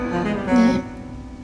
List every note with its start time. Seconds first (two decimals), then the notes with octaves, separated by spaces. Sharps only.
0.10 F3
0.22 G#3
0.34 G3
0.46 F#3